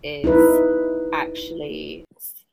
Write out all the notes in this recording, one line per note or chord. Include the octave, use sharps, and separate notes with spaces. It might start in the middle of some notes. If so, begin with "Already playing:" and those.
D#4 E4 B4